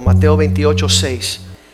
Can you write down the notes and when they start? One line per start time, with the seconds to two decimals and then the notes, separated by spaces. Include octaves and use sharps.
0.06 F#2